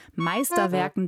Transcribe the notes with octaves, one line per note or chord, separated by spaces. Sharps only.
C#6
F4
D3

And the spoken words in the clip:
Meisterwerken